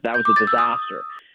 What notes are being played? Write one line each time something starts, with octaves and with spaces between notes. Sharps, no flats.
G6
D6
A6
E6
D#6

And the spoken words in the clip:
That was a disaster.